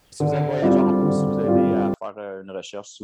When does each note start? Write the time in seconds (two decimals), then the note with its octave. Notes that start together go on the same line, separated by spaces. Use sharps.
0.20 D3
0.62 G3 C4 F4
1.03 D3
1.44 G3 C4 F4